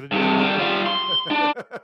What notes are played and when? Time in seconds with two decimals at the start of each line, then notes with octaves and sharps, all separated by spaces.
0.12 G2 C3
0.39 D3 G3
0.59 G3 F4
0.86 C6
1.31 D4